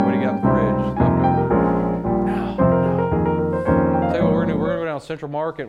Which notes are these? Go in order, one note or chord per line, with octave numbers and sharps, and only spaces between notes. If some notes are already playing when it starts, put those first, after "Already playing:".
Already playing: G#2 G3 A#3 C#4 G5
C#2 C3 G3 C4 D#4
F2 C3 G3 A#3 D#4 G#5
G5
A#4
A#1 A#2 F3 G#3 C#4 A#4
A#1 A#2 G3
F2 C3 F3 C4 C5
A#4
G#4
A#4
F2 D#3 A#3 G#4
A#4
A#4
C5
F2 D#3 A#3 C#4 C5
G5
F5
D#5
A#1 G#2 F3 A#3 C#5
C#5